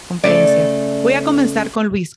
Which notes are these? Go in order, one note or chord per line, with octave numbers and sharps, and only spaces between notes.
C#3 A3 D5